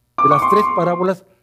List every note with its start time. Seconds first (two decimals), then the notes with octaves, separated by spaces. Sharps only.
0.18 D6
0.31 C#6
0.42 C6